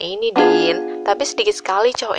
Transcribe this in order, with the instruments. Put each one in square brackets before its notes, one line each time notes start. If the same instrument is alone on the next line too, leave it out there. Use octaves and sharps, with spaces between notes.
[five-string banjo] B3 D4 F4 G#4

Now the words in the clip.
ini, Din. Tapi sedikit sekali cowok